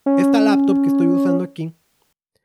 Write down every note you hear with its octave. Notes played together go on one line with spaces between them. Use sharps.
C#4